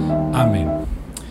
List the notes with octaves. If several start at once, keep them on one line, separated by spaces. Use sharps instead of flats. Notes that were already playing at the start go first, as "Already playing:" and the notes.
Already playing: D#2 D#3 G3 B3
E5
E5
E5